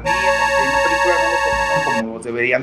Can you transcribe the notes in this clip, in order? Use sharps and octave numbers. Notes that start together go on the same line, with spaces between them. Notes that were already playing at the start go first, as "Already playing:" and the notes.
C#5 A5 A#5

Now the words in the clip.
mí en, en, la película no los tocaron como los deberían